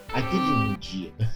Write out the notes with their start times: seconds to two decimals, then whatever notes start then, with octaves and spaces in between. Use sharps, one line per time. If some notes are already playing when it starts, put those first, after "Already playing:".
0.10 A4
0.20 C4 G4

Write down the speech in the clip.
Aí teve um dia,